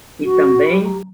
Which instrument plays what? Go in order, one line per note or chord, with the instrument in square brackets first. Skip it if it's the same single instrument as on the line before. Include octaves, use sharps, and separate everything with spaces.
[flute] F#4
G4